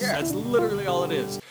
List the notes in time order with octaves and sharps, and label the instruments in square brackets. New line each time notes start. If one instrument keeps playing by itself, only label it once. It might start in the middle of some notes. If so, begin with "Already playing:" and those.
[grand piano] D2 [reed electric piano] G3
[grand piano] E1 [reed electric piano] E4
[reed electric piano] D4
[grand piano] G3
[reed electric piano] F4
[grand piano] D2
[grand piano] D3 [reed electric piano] G4
[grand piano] G3